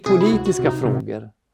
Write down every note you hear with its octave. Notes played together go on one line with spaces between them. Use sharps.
C3 G#4
E4
F#4
C#2
F#4
C3
D#4
C3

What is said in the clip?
politiska frågor,